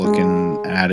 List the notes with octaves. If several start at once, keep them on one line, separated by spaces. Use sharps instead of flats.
G#3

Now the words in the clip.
looking at